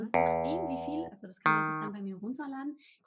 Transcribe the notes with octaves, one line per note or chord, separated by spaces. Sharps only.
E2
D#3